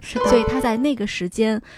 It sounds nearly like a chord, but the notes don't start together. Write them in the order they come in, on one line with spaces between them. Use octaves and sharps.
B4 C6 D5 A4